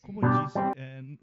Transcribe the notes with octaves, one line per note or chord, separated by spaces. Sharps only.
B2 G3 D4 G4
G3 C4